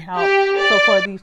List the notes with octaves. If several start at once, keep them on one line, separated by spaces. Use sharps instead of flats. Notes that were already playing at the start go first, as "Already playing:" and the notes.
G4
D5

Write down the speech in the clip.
help. So for these